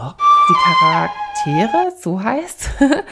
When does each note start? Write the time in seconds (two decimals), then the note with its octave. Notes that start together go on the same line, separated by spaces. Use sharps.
0.21 D6
0.58 C6
0.95 G#5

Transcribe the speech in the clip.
die Charaktere, so heißt,